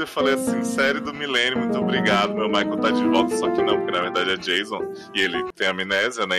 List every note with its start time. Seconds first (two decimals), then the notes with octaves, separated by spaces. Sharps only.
0.20 C4
0.47 A#3
1.55 A#3
1.69 G#3
1.82 F#3
1.96 F#3
2.09 G3
2.23 G#3
2.37 A3
2.49 D#4
2.63 D#4
2.77 B3
2.90 B3
3.05 E4
3.17 F4
3.31 A4
3.44 F4
3.58 G4
3.71 G4
4.80 G4
5.34 F#4